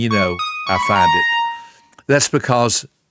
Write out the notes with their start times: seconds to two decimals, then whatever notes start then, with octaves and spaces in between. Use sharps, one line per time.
0.11 C#6
0.39 D#6
0.67 C#6
0.75 B5
0.83 C#6
0.96 A#5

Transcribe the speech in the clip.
you know, I find it. That's because